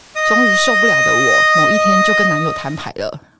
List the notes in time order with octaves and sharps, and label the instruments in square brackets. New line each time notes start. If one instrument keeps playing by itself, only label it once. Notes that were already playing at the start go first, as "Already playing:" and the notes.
[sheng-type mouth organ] D#5 D#6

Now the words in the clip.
终于受不了的我，某一天就跟男友摊牌了。